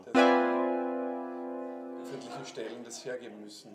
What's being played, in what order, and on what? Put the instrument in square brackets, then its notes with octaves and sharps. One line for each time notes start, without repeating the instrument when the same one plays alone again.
[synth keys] C4 F4 B4 D5 E5 G#5